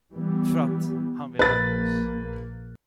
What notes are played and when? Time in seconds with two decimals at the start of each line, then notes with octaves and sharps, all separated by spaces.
0.13 E3 G3 B3
1.39 A#1 A#3 B4 A6